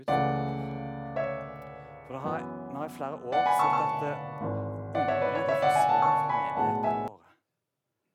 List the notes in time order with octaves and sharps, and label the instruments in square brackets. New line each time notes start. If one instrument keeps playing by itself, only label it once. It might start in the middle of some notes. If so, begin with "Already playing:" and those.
[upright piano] C#2 C#3 E3 A3 D5 F#5
C#5 E5
F#2 E3 B3
D5 F#5
G#5 B5
A5 C#6
A5 C#6
G#1 G#2 E3
D5 F#5
C#5 E5
B4 D5
C#5
C#5 E5
D5 F#5
E5 G#5
F#5 A5
A5 C#6
G#5 B5
B1 A2 G#3 B3 F#5 A5
E5 G#5